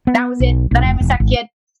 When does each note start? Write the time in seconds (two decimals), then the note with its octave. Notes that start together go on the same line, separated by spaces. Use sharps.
0.07 B3
0.40 B1
0.71 B1
0.84 F1
1.00 E1
1.20 G#1